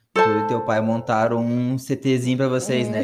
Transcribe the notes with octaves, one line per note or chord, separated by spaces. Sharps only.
A4 C5 A5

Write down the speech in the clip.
Tu e teu pai montaram um CTzinho para vocês, um né?